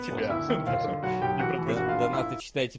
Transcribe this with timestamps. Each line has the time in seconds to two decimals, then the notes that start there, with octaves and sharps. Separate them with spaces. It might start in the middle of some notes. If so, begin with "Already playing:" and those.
Already playing: B3 B4
0.11 A#1
0.30 D2 E4 E5
0.49 D#3
0.67 D#2 F4 F5
0.84 D3
1.03 B1 F#4 F#5
1.21 B1 G4 G5
1.39 E3 F#4 F#5
1.58 E3
1.76 A#1 F#4 F#5
1.88 F4 F5
1.95 A#1
2.01 F4 F5
2.13 A#2 E4 E5